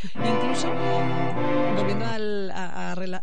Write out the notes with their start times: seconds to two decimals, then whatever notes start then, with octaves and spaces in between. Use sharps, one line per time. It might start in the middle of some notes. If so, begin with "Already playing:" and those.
0.16 B2 D3 B3 D4 F4 B4 D5
0.45 C3 E3
0.74 G4 B4 F5 A5
1.33 B2 D3 D4 F4 C5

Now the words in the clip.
Incluso volviendo a,